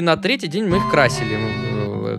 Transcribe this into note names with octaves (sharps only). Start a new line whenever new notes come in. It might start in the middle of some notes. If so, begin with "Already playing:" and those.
D#1 C3 A3 B3 C6
F#4